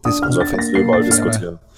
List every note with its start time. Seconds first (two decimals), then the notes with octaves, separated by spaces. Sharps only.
0.05 D4 D#6
0.22 F6
0.29 D4
0.40 A6
0.53 A#3
0.59 A#6
0.75 A#3 C7
0.93 A6
0.99 D4
1.11 F6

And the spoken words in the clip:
das also da kannst du überall unfaire. diskutieren.